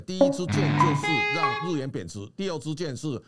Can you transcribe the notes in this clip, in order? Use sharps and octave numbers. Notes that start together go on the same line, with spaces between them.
C#4
G#2 D3
A#5 B5
G#4
C#6